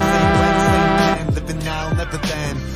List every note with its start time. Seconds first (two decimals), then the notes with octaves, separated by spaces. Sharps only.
0.01 E3 G3